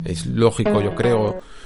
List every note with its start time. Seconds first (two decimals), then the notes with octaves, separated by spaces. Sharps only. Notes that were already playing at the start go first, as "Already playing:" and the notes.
Already playing: E3
0.65 G#3
0.78 F#3
0.91 E3
1.03 F#3